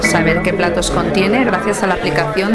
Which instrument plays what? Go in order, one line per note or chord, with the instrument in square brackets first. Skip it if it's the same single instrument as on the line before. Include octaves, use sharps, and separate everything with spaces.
[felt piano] A1 G#2 B6 C#7
D2 C#3
D3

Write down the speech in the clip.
saber qué platos contiene gracias a la aplicación